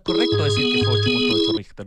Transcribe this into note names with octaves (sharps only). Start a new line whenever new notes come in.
E4 G#4
G#2
B3
G#2
B3
E4